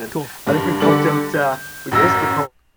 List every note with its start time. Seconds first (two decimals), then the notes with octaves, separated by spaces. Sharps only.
0.47 F#1 G2
0.80 D3 G3 A4 D6 F#7
1.34 G6
1.91 A1 F#2 E6 A#6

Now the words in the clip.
And Cool. I think we pumped out, uh, we basically pumped